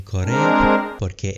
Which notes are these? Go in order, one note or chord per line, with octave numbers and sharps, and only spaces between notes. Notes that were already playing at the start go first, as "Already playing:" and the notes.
G#3 C4 D4 A#4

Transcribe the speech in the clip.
correr porque